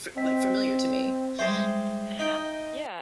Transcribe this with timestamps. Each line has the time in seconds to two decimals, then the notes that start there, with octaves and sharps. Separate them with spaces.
0.17 C4 D#5 G5 B6
1.39 G3 G#3 C5 E5
2.19 D#4 D#5 G5